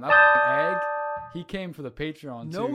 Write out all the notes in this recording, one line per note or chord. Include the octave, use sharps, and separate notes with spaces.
D5 A5 D#6 G6